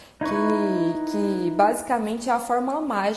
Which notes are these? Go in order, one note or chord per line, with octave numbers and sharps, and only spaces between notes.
D#4 E4 B4 C#6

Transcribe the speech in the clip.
que, que basicamente é a fórmula